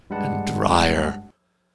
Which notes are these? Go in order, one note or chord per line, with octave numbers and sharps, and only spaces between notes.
G2 G3 G#3 F#5 A5